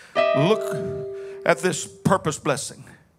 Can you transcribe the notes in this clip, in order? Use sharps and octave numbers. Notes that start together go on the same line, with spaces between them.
G4 D#5 E5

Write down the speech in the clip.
Look at this purpose blessing.